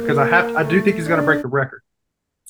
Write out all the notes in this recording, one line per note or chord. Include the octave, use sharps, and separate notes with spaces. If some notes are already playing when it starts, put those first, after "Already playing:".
Already playing: A#3
A3
D4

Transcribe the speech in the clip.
Because I have, I do think he's going to break the record.